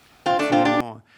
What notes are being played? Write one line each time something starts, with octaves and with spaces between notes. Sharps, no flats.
C4 F4
A3 D4
C4 F4
D4 G4